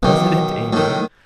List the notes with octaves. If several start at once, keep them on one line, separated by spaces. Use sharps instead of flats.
B1 D#3
A2 D#3